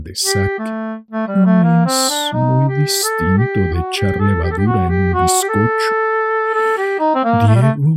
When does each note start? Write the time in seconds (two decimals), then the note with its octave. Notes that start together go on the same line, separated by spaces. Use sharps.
0.22 G4
0.58 A3
1.11 A3
1.27 G3
1.45 A3
1.63 A#3
1.86 C4
2.10 D4
2.33 D#4
2.68 G4
3.04 A4
3.38 G4
3.74 F#4
3.96 G4
4.19 A4
4.43 G4
4.51 A4
4.58 G4
4.67 F#4
4.90 G4
5.13 F#4
5.42 G4
5.49 A4
6.54 A4
6.77 G4
7.00 D#4
7.15 C4
7.24 A#3
7.48 A3
7.55 G3
7.62 A3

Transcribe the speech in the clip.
de saque. no es muy distinto de echar levadura en un bizcocho. Diego